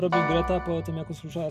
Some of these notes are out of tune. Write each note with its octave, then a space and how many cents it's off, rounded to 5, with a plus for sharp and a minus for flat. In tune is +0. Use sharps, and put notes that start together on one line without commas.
D5 +0 F#5 +0 B5 +0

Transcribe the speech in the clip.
robi Greta po tym, jak usłyszała